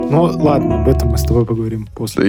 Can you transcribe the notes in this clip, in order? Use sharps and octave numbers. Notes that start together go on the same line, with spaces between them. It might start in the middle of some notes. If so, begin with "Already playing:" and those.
Already playing: B3 E4 F#4
E3
G2 D#4
E4
F4
D2 E4 F#4
C#3